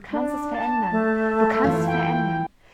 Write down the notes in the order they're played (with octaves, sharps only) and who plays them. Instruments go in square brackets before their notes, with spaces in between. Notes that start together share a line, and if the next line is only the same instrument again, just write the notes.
[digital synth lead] D4
A5
[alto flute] A3
[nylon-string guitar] E3 F4
[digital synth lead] G5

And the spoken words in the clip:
kannst es verändern. Du kannst es verändern.